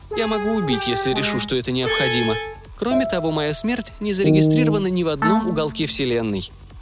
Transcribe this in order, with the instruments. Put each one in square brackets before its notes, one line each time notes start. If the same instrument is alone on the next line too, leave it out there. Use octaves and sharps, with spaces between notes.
[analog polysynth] G#4
G4
G#3
[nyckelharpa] A4 G#5
[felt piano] E5
D#3
[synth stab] A3